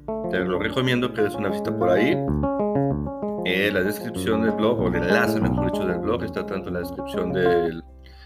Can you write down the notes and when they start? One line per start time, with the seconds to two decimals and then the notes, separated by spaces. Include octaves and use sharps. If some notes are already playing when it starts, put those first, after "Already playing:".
0.08 A3
0.24 F3
0.40 F#2
0.55 D4
0.71 C#4
0.87 G#3
1.03 A2
1.18 F4
1.34 C#4
1.50 G#3
1.66 A2
1.81 F4
1.97 G#3
2.12 C#3
2.28 D2
2.43 C#4
2.60 G#3
2.75 C#3
2.91 D2
3.06 C#4
3.22 G#3
3.38 F3
3.54 F#2
3.69 C#4
3.85 G#3
4.01 F3
4.16 F#2
4.32 C#4
4.48 G#3
4.64 A2
4.79 B1
4.94 D4
5.10 G#3
5.26 A2
5.42 B1
5.58 D4
5.73 G#3
5.89 F3
6.04 F2
6.21 C#4
6.36 G#3
6.51 F3
6.67 F2
6.83 C#4
6.99 C#4
7.14 G#3
7.30 C#3
7.46 F4